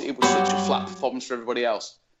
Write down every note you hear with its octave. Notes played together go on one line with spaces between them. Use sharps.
G2 F#3 F#4 G4 B5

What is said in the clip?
it was such a flat performance for everybody else?